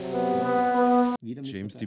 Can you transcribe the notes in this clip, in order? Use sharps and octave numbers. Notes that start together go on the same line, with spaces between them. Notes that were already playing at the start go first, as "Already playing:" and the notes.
Already playing: C3 F#3
B3
B3
B3